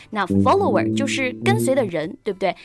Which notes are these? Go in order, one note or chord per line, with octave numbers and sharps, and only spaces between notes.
G2
A2
A#2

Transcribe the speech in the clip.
那 follower 就是跟随的人，对不对？